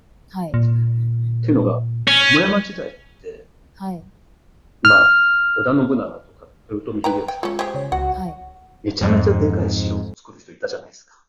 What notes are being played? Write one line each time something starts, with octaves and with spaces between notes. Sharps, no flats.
A#2
C#4
F6
B4 G5 A#5
G5
G#3 A3 C#4 F4
G4 G#4 C5
C#3 C#5
C#2 F#4 F#5
F2 G#2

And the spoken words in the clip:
はい。うんうんうん。ていうのが、桃山時代って、はい。まあ、織田信長とか豊臣秀吉とか、はい。めちゃめちゃでかい城を作る人いたじゃないですか。